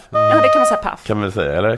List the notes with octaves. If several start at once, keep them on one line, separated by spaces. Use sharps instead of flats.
D#5